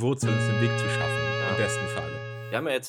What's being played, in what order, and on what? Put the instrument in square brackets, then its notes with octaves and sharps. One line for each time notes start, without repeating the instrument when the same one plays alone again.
[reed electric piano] A#2 [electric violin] G#4 C#5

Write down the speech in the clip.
Wurzel aus dem Weg zu schaffen, ja. im besten Falle. Wir haben ja jetzt